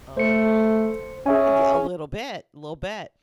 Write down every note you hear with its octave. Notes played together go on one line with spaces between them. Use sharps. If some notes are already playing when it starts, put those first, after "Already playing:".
A3 C5 C#7
C#4 G#4 E5 G#5